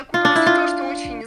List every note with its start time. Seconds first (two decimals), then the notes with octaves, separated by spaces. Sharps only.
0.14 F4
0.25 D4
0.36 E4
0.46 F4